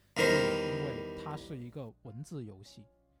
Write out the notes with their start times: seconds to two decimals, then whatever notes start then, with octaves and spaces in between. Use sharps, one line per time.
0.17 E2 D#3 G3 A#4 C5